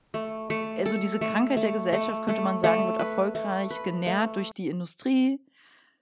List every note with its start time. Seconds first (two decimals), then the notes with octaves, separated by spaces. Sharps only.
0.14 A3
0.50 A3
0.86 A4
1.21 A3
1.57 A3
1.93 A3
2.28 A3
2.64 A3
2.99 B4
3.35 A3
3.70 B4
4.07 A3